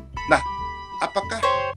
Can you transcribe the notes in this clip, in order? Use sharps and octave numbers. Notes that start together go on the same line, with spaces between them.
B5
G4 C5 C#5 C6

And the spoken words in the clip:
Nah apakah